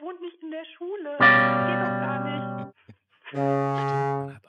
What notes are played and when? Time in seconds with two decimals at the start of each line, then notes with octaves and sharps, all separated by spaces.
1.20 B2 G3 C#4 D5 F5
3.34 C#3